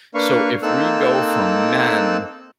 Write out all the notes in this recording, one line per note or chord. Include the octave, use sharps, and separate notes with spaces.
A#3 D4 B4 F5 C#6
A#3 C4 D#4 A4 E6 F#6